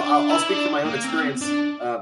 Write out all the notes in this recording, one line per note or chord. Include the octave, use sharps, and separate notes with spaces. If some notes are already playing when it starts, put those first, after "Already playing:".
Already playing: D4
E4
D4
A#3
C4
D4